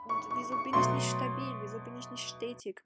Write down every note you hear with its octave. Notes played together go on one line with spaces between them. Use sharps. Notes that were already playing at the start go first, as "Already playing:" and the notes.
Already playing: B5
C#6
C#6
C#6
B2 F#3 A3 C6